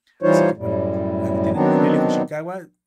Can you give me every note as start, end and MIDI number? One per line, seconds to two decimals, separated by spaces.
0.23 0.50 52
0.23 0.50 55
0.23 0.50 63
0.23 0.50 65
0.23 0.50 72
0.23 0.50 73
0.57 1.52 42
0.57 1.52 45
0.57 1.52 55
1.53 2.22 51
1.53 2.22 54
1.53 2.22 59
1.53 2.22 60
1.53 2.22 62
1.53 2.22 63